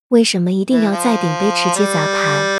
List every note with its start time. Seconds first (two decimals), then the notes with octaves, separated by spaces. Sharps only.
0.69 E3
0.91 F3
1.75 G3